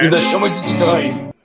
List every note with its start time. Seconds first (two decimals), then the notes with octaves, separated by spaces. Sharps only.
0.13 A3 C4 G#4 C5
0.61 A2 C#3 F#3 D4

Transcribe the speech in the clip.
ainda chama de scan ainda.